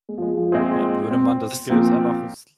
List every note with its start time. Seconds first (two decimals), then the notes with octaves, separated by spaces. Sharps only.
0.09 G#3
0.18 F3
0.22 G#3
0.37 F3
0.52 A#2 G#3 C4 G#4 C5
1.11 C4
1.70 A#2 F3 A#3 C4